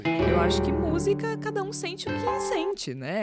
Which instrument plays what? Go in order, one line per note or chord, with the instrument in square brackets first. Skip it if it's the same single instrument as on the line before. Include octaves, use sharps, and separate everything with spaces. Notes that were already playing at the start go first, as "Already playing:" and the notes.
[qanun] E3 [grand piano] C7 D#7
[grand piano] D#1 G#3 [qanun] F#3 G4
[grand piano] D3
[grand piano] G2 [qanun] A4 C5
[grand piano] G4 G#5 C6